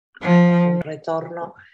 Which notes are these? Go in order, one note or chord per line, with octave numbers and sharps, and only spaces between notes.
F3